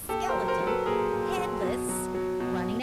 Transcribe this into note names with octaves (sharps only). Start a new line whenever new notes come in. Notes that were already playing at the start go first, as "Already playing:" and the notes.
A#2 G4 A4
A#4 C5
F#3
A#4 C5
F#3
A4 B4
A#2 G#4 A#4
A#2
F#3
B2
F#3
F#3
B2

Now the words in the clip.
skeleton, headless, running